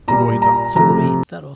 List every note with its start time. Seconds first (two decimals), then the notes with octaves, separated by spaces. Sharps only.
0.08 A#2 G3 A#5
0.42 A#5
0.76 C3 F3 A3 A#5